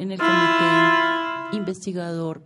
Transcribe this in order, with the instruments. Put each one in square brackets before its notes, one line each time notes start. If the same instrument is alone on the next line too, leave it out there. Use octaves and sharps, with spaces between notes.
[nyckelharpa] E4 [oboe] F4